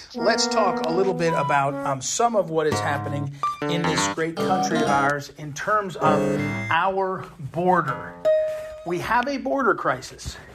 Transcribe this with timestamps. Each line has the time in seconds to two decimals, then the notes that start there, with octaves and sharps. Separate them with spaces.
0.15 A#3 B3
1.28 B5
1.68 C#4
2.72 G#2
3.43 D6
3.62 D3
3.84 F2
3.97 G2
4.37 C#2 G3 A4
4.55 F#5
4.71 F#2 A#3 F4
4.86 G#2 G3 F5 G#5
4.98 C#3
6.01 C2 D3 G#4 C5 C#5
6.38 A2 C7
7.88 F2
8.25 D#5